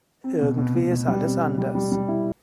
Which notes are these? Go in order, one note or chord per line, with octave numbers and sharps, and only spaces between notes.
C4
B2
B2
B2
B2
G3
C4
C4
G3
G3
G3
E4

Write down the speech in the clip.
irgendwie ist alles anders.